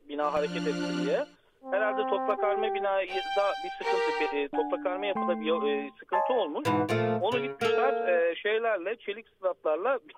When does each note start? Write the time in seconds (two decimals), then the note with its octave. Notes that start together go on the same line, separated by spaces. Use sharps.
0.17 F3 D4 F6 F#6
1.64 C4
2.37 G4
3.10 G5
3.83 G4 A#4
4.53 D4 F#5 G#5
5.15 A3 G5 C6
6.13 C#5 D#5 G#5 A5 C6
6.65 G#2 B2 E3
6.89 A#2 F3 A3
7.32 C#3
7.61 A#3 A4